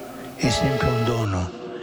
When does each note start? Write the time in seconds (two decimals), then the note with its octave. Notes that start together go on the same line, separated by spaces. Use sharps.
0.42 G#4 A4 D5 E5 G#5
0.76 G#5 E6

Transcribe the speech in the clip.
es siempre un dono